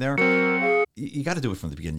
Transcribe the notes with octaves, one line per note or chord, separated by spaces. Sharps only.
F#3 C4 A#4 C#7
G#4 F5